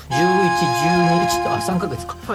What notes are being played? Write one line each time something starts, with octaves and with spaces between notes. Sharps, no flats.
F4 G#5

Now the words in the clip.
11、12、1とあ3ヶ月か、